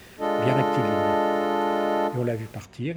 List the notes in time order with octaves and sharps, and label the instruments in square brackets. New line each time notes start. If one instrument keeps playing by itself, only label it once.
[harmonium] G#3 D4 F4 A4 D#5